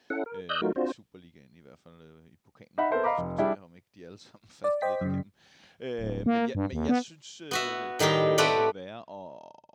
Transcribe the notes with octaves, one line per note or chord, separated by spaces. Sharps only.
C#4 E4 A4 F#5
A#4
D5 D#5 D#6 E6 F#6 G6
F#3 A3 D#4 F4 F#4 A#4
C4 D4 F4 F#4 C5
D#4 E5 F#5 B5
B3 A4 A#4 C5 E5
D#5 F5 A#5 B5 D6
F1
G3 D4 E4 G#4
D5
C5 D#5 G5 B6
F#2 C#3
D1
A#3
G2
D#2
B3
B3 F#4 E5
A2 D#3 G3 D#4 G4
A3 C4 G4 B4 D5 F#5